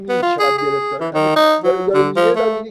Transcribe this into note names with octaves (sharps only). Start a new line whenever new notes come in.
B3
F4
G#4
G#4
E3
D#3
D#4
F#3
D3
F3
A3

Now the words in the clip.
می‌دونی چقدر گرفتاره. داره داره میره بعد میگه